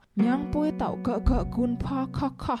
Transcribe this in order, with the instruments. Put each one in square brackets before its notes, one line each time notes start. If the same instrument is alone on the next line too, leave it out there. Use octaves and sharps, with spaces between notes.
[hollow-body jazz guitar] F#3 A#3 B3
[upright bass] C3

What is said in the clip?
ញងពួយតោក៏ក៏គុនផខខ